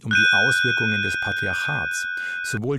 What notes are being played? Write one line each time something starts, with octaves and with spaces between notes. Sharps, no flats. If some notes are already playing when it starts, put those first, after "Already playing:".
F#6 G6 D#7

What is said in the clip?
um die Auswirkungen des Patriarchats. Sowohl